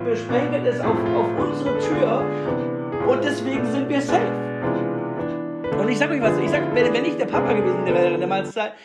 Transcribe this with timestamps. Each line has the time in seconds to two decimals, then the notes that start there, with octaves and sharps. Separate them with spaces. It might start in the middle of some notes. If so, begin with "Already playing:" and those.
Already playing: A2 E3 B3 F4
0.29 B2 B3 D4
0.83 A2 F3 A3 C4 G#4
0.91 F4
0.97 E4
1.06 F4
1.37 D3 G#3 B3 D4
1.66 B4
1.75 A4
1.83 G#4
1.91 D3 G#3 B3 D4 F4
2.19 G#4
2.45 C3 E3 B3 D4
2.92 G#4
3.00 A2 G#3 B3 F4
3.54 B2 A3 D4
4.08 B2 G#3 D4
4.62 C3 E3 G#3 B3 D4 F4
5.17 E3 B3 D4
5.64 B4
5.71 D3 A3 D4 A4
6.21 F4
6.24 D3 F3 B3 D4 G#4
6.46 E4
6.52 F4
6.72 A4
6.79 E3 B3 D4 G#4
7.33 C3 G#3 B3 D4 G#4
7.47 A4
7.59 G#4
7.88 D3 F3 B3 A4